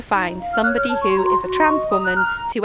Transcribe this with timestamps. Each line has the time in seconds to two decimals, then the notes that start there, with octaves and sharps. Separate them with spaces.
0.13 D#4
0.39 F5
0.53 F6
0.63 C#5 F#6
0.77 F6
0.89 C#5 A5
1.01 C#6
1.10 C6
1.14 F#4 A#5
1.26 C6
1.40 F#4
1.55 C6
1.66 D#5 C#6
1.91 A#5 D#6
2.05 F#6
2.16 A#5 F6